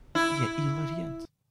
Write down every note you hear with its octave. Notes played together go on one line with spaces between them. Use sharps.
E4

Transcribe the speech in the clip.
E é hilariante.